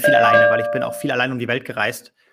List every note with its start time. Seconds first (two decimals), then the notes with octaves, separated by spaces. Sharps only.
0.04 D5
0.14 F5
0.24 D6
0.33 D5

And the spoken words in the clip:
viel alleine, weil ich bin auch viel allein um die Welt gereist